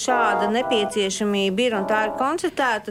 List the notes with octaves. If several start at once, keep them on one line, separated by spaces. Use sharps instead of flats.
B3 D#4 F#4 G#4 A#4 F5
C3 D#3 A#3 E4 G4 B4
B4
A3
C3 G#3 C#4 D4 E4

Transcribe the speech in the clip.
šāda nepieciešamība ir un tā ir koncentrēta,